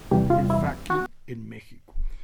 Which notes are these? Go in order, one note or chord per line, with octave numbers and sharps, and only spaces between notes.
E2 C3 E3 G3 G4
F4
E4
F#4